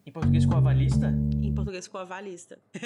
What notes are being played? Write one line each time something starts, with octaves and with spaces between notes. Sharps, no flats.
F#1
C2
D2